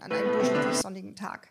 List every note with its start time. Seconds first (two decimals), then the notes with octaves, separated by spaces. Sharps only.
0.10 A2 A3 B4
0.25 B2 B3
0.39 C3 B3 C4
0.54 D3 D4